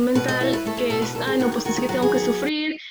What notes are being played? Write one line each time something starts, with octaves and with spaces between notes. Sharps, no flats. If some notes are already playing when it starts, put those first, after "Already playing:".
B2 B4
D#5
E4 C#5
B4
A3 A4
G#4
B2 A4
B4
D#3 A4
G#4
D#3 F#4
G#4
D#3 F#4
G#4
F#3 F#4
G#4
B3